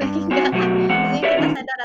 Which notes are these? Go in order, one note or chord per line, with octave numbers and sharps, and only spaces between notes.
G2
C4 F#4 G#5
B2 F#3 A3 E4 F#4 G4
E2 G#3 C4 F#5
G4 B4 C#5 D5 E5
A2 D3 D#3 C#4 D#4 F4